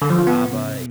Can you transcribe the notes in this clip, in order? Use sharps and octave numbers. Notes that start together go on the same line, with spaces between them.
D3
F3
F4
B3